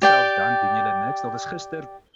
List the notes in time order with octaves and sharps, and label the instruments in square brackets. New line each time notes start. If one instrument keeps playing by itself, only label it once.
[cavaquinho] G4 D5 G5